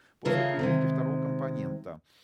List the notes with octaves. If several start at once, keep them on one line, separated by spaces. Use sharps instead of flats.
C#3 A3 A#3 F4 G#4 A4
C3 D#3 G#3